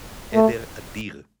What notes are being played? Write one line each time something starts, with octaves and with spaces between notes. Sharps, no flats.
A3